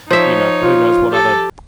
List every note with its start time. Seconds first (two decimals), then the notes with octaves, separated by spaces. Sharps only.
0.11 F3 D#4 C#5 E5
0.63 F4
1.10 G4 A4